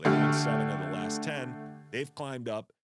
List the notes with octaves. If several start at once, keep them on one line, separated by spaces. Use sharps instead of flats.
D3 A3 G4 F6